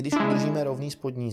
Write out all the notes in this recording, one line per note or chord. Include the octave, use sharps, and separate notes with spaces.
G#3 D4 E4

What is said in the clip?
když udržíme rovný spodní